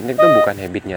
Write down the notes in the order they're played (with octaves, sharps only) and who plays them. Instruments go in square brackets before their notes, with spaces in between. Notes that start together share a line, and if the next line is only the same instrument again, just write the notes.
[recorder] D#5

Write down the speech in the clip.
penting tuh bukan habitnya